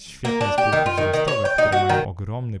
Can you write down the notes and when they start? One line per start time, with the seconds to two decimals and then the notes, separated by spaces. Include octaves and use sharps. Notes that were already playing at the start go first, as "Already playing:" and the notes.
0.25 A#3
0.41 D4
0.58 G4
0.73 D#3
0.86 F4
0.98 D#3
1.14 D#3
1.28 C#5
1.45 G5
1.58 D#4
1.72 F#4
1.89 D#3